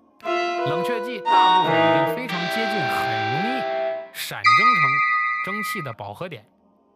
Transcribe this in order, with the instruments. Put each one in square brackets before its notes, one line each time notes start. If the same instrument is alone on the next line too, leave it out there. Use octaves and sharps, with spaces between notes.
[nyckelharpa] F4 E5
B4
[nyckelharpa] D#4 F#4 [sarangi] A#5
[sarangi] E3 [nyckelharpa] D#4 A#4
[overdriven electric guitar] E4 G4
[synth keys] D#6 B6 C7 D7